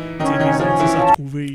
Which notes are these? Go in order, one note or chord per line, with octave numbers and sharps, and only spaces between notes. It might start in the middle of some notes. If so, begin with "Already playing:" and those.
Already playing: E3 D#4 E4
D#3 C#4 D#4
D#3 D#4
F3 C#4 F4
E3 E4
F4 A5